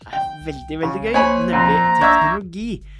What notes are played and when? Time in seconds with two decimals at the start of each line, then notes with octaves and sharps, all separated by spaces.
0.13 G5
0.83 C#3
1.14 A#3 C5 C#5 G#5 B5
1.53 F2 A#2 A#5
2.01 D4 E5 C#6 E6 G6 G#6